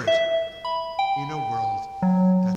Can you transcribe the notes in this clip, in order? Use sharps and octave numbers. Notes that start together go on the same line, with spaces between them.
E5
B5
G5
F#3